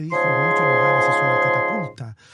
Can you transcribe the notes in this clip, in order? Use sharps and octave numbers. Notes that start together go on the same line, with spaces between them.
G#2 C#3 F3 G#4 C6